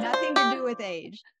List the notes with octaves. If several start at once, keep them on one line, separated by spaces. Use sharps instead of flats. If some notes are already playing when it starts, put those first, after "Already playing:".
Already playing: F3 D4
C5
G4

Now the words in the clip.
nothing to do with age.